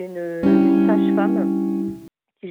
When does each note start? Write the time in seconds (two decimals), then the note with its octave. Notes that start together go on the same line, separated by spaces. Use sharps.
0.43 G3 C#4 D4 E4 G4